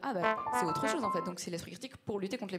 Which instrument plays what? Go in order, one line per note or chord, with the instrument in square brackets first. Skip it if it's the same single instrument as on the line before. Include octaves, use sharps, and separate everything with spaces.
[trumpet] A3 [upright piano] C6
[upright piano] D6
A5
[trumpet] B3 [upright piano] B5
[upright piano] E6
[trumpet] A3
[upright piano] C6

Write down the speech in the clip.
ah bah c'est autre chose en fait, donc c'est l'esprit critique pour lutter contre les